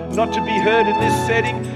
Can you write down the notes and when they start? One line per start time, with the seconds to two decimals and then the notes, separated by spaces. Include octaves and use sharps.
0.21 A5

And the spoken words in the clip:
not to be heard in this setting.